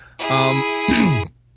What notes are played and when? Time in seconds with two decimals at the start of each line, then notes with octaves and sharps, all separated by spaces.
0.19 E4 G#4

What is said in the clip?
Um, and